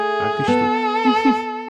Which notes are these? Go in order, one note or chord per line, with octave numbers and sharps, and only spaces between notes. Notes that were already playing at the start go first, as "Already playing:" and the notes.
Already playing: A3 G#4
B3 A4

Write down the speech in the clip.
אל תשתו.